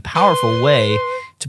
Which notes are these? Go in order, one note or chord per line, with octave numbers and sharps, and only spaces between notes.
B4 C6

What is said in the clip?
powerful way to